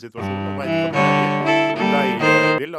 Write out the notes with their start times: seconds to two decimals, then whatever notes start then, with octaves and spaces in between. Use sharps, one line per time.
0.17 G2
0.65 E3
0.93 D3 G3 C#5
1.43 E4 A4
1.76 G3 A#3 A4
2.20 D#3 C5